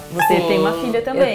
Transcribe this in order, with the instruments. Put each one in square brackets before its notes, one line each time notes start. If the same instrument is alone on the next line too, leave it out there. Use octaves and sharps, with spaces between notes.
[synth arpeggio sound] G#5 A5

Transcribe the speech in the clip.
Você Sim, tem uma filha também.